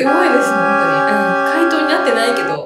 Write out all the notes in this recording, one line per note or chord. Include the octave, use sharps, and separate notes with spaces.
C#4 G4 G#5